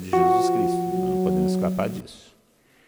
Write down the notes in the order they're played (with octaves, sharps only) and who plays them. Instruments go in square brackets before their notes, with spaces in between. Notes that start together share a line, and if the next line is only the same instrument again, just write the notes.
[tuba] F3 [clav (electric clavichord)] F#4
[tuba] F#3